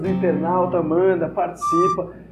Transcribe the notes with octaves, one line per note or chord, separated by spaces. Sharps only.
C3 F#3 C4
D6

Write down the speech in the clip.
do Internauta, manda, participa,